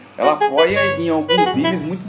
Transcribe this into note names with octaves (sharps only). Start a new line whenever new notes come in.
F#4
G#4
B4
C#5
B4
G#4
F#4
E4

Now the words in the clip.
ela apoia em alguns níveis muito